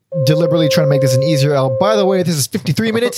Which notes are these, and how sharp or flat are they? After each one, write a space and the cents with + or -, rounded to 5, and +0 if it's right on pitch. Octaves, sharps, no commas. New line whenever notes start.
C5 +15
C5 +20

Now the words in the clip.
deliberately trying to make this an easier album. By the way, this is 53 minutes.